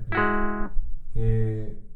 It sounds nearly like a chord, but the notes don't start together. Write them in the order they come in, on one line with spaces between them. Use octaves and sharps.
E4 F#4 G#3